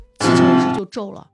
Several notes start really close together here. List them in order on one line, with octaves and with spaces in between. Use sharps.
G#2 F3 C3